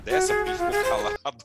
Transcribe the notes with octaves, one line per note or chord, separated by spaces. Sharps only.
F#4
G#4
F#4
F4
G#4
C5
C5
G#4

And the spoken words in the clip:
dessa, porque ele ficou calado